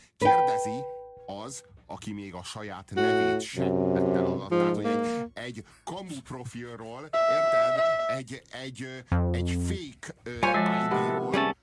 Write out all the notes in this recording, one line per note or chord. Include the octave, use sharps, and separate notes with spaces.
B4 G5
A2 F#4
F#2 C3
G#2 F3
A#3
E5
E5
F2
G3 F4 C5 C#5 F5 G#5
F3 G#3 F#4 A4 E5
C3 D#3 B3
G3 A3 C#4 G#4 A5